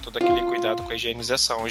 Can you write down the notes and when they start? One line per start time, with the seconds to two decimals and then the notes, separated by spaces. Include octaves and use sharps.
0.21 F4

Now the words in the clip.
Todo aquele cuidado com a higienização.